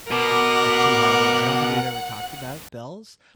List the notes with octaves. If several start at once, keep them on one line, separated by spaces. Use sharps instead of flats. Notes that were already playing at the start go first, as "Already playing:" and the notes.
B2 A#4 F#5 D6